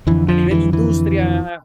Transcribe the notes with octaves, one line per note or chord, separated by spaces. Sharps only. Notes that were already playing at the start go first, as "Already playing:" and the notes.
F2 D3 E3
F3
E3
E3